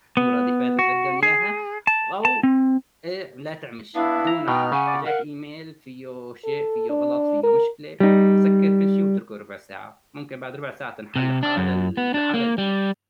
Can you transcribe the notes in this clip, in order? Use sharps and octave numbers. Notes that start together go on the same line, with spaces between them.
B3
F#4
G#4
A5
A5
C4
B3 D4 E4 F5
A#5
B2 B3 D#4 G5 F6
C#3 F#5 G#5
D5
A#4 F5 F#5 F#6
A4
D4
A#4
G3 D#4
C3
D4
F#2
B3
D4
A#3
G3